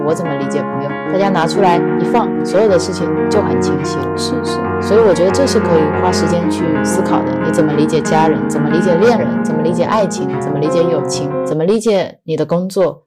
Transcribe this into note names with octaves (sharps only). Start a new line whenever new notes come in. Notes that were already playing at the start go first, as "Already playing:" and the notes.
Already playing: G#3 F4
C#3
C#4
G#3
F4
C#3
C#4
D#3
D#2
D#2
F#3
D#3
D#2
D#2
F#3
D#3
A#3
F#2
F#3
D#3
A#3
F#2
F#3
D#3
F4
F#2
A#3
D#3
F4
F#2
A#3
F3
C#4
F#2
G#3
F3
C#4
F#2
G#3
F3
D#4
C3
G#3
F3
D#4
C3
G#3
D#3
D#2
D#2
G#3
D#3
D#2
D#2
G#3
F3
A#2
A#2
G#3
F3
A#2
A#2
G#3
F#3
C#3
C#3
C4
F#3
C#3
C#3
C4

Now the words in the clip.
我怎么理解朋友？大家拿出来一放，所有的事情就很清晰了。是是，所以我觉得这是可以花时间去思考的。你怎么理解家人？怎么理解恋人？怎么理解爱情？怎么理解友情？怎么理解你的工作？